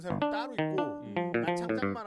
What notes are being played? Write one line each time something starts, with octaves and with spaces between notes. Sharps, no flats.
G1
D4
D#3
D4
F3
A#2
F3
A2
G2